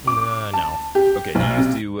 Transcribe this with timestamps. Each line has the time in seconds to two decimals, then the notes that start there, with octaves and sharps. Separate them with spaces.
0.07 D6
0.54 A5
0.95 G4
1.35 B1
1.57 C3